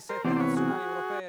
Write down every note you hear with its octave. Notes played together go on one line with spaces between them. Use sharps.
A#4 C5
E2 C3 E3 C5 D5
D5
B4 C#5
F#4 G#4